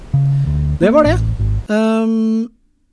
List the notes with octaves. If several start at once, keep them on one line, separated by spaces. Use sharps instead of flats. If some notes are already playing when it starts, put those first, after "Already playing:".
C#3
D2
A#3
A1
G#1